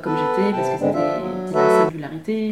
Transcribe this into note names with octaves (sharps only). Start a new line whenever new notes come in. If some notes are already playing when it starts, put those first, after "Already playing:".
B3 A4 B4
C3 G5 A5
G#2 D3 G#3 B3 C4 D4
F3 D4 F4 E5
F#3
F#3 A3 F#4 A4 B4 E5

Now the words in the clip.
comme j'étais parce que c'était la singularité.